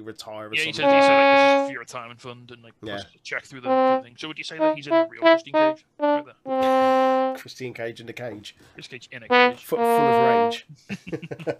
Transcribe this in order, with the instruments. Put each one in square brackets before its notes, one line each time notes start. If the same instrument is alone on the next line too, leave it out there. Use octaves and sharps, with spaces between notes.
[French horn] C#4
C4
D#4
E4
E4
D#4
D4
C4
B3
A#3